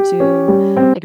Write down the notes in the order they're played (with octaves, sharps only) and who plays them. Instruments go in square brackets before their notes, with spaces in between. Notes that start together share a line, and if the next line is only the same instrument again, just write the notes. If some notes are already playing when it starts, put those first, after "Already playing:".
Already playing: [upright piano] G4
C#4
G3
C4